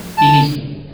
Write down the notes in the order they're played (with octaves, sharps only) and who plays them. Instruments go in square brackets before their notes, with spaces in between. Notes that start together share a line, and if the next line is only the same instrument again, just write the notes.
[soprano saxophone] A5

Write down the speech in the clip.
y listo.